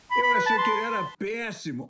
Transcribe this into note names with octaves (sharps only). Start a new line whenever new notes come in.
B5
B5
B4
A5
C6